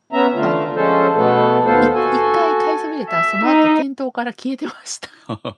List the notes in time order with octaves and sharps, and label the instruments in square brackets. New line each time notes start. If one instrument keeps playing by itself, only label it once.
[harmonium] B3 C#4 E5 A#5
D3 A3 F4
F3 G#3 C#4 A4 C5
B2 A3 B3 A4
D#2 B3 F4 A4 C5
F#4 A4 G#5
[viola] E5
D#4